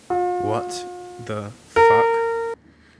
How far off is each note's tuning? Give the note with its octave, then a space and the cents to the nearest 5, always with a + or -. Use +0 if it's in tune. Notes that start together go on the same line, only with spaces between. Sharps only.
F4 +40
A#4 -25